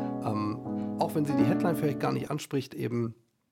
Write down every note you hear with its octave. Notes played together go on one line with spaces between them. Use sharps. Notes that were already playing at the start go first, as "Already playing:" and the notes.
Already playing: B2 G#3 B3 C#4
G#2 G#3 B3
C#4
B2 A3 D4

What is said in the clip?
ähm, auch wenn sie die Headline vielleicht gar nicht anspricht, eben